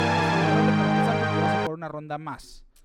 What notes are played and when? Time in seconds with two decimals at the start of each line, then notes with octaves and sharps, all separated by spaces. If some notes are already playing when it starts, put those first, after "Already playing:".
Already playing: G2 E3 G3 A#3 G#5 A5
0.39 G#2 D#3 G#3 G5